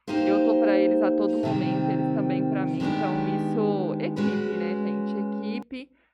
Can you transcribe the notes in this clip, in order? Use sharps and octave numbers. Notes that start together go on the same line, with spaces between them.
A#3 D#4 G4 C5 F5
C3 D#3 G3 C4
D#3 G#3 B3 D4 G4
G#3 C#4 F#4 B4